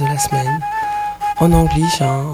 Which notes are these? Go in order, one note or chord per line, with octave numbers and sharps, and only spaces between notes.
A5
G#5
G#5
A5
G#5
A5
G#5
G#5
G#5
G#5
G#5
A5
F5